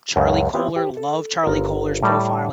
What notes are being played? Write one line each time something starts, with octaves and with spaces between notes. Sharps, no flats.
C#2 F#2
B3 C4 E4 F4 G4 C#5
G4 C5
A4
G1 F4 A#4
A2 G3 A4 D5 A#5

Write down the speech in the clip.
Charlie Kolar, love Charlie Kolar's profile.